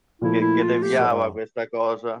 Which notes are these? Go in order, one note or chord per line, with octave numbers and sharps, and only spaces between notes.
A#2 F3 A3 E4
E4
F4
G4